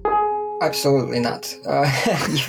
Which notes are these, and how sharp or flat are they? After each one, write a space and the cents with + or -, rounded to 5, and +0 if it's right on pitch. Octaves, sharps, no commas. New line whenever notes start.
G#4 +15